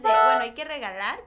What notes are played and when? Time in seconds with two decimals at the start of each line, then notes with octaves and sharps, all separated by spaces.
0.04 A4
0.09 E5
0.13 F#5